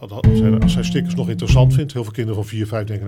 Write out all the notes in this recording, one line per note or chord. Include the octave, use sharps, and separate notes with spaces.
A2
F3
C3